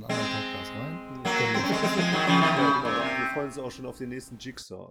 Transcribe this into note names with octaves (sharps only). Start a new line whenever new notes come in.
G#3 C4
F#3 A#3
C4
C#4
G#3 C4
G#3 C4
F3 G#3
D#3 F#3
C#3 F3
C3 D#3
C3
C#3
A#2
C3